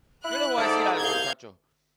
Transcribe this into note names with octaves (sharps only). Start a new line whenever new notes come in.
E4 F#6
G#2 A3 A4 D5
C2 F5 G6 G#6